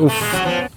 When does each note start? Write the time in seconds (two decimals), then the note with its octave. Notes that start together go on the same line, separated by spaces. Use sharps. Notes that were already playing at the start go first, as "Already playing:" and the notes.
Already playing: B3
0.08 A3
0.21 G#3
0.32 F#3 C#4
0.45 F3 B3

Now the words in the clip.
Úff.